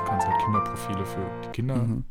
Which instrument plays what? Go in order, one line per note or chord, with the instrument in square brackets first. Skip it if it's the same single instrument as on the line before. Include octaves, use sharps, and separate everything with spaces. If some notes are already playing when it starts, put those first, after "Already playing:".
Already playing: [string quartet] G2 F3 A3 [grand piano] C6
[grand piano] G5
A5
A#5
C6
[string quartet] A#2 F3 A#3 [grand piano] D6